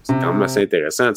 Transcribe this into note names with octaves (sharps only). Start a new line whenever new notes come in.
C3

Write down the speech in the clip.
C'est quand même assez intéressant.